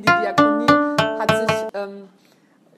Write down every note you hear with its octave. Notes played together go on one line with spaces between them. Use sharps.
F4
D4
D4
A3
A3
A3